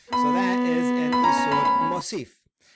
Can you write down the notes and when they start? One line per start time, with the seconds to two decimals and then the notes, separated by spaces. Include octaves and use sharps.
0.12 B3 B5
1.12 B5
1.24 C#4 A#5
1.37 A#5
1.52 B5
1.65 B5